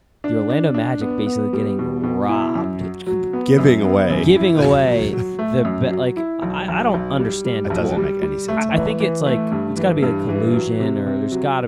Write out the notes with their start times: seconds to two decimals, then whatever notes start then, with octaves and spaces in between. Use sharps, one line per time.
0.24 D4
0.50 D4
0.74 D4
1.01 B3
1.26 B3
1.53 G3
1.79 B2
2.03 B2
2.29 E4
2.55 F#2
2.81 F#3
3.07 F#3
3.33 B3
3.58 F#2
3.84 B3
4.10 F#2
4.36 E4
4.61 F#3
4.87 F#3
5.13 F#3
5.39 A3
5.65 F#2
5.91 F#3
6.17 E4
6.42 B1
6.68 B1
6.94 B1
7.19 G3
7.45 G3
7.70 B1
7.97 G3
8.22 G3
8.48 A3
8.74 E3
9.00 E3
9.26 A3
9.52 G2
9.76 E3
10.03 G2
10.28 E3
10.54 F#3
10.80 C3
11.06 C3
11.31 F#3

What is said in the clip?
the Orlando Magic basically getting robbed, giving away. giving away the be- like. I, I don't understand. It doesn't wh- make any sense. I, I think it's like it's got to be like collusion, or there's got to